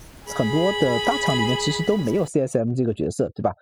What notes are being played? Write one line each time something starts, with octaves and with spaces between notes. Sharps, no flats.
G#4 B5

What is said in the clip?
很多的大厂里面其实都没有 CSM 这个角色，对吧？